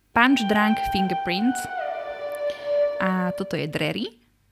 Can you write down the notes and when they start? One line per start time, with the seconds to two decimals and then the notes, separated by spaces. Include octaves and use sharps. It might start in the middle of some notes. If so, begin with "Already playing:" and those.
0.20 G5
1.01 G5
1.41 F#5
1.82 D5
2.63 D5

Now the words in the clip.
Punch Drunk Fingerprints. A toto je Drery.